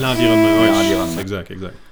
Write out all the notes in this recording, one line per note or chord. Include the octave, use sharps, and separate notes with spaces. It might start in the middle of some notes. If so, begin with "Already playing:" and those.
E4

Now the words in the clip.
L'environnement, ouais. L'environnement. Exact, exact.